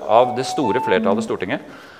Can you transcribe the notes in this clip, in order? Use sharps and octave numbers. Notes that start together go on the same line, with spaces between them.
F#5
A5
A3